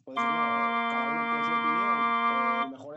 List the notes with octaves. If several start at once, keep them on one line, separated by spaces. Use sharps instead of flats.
A#3 C6 D6